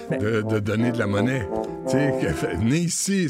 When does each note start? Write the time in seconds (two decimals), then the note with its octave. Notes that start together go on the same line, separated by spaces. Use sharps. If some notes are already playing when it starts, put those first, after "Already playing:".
Already playing: G3 A#3
0.08 C3 C4
0.44 A2
0.79 F2 E4
0.88 D4
0.97 C4
1.05 G3
1.14 G2 E3
1.32 F3
1.41 G3
1.50 A2 F3
1.67 E3
1.85 C3 F3
1.93 D3
2.03 E3
2.11 G3
2.20 F4
2.30 E4
2.38 F4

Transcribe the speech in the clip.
de, de donner de la monnaie. Tu sais, que- venez ici.